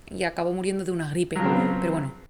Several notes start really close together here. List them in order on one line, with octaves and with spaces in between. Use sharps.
F#3 F3 C#3 C4 B3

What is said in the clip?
y acabó muriendo de una gripe. Pero bueno,